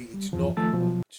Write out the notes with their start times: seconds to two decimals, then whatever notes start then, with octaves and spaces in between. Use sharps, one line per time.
0.14 G3
0.33 E2 G2 F3
0.57 D#3 F3 A3 A5 E6 A6
0.73 B2 F3 F#3